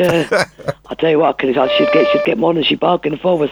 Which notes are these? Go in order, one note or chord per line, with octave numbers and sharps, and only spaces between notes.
D5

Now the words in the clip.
Yeah. I tell you what, I should get should get more than she bargained for with